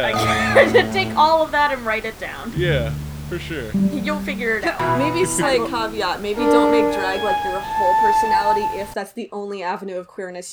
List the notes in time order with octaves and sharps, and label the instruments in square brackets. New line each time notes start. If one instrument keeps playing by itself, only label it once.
[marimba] D#2 D#5 [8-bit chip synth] A2 [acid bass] A3 [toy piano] F#5 D#6
[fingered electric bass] D2
G3
[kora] B2 E3 B4
[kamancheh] D4 A#4
G#5
A5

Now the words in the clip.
Like, take all of that and write it down. yeah for sure You'll figure it out. Maybe slight caveat. Maybe don't make drag like your whole personality if that's the only avenue of queerness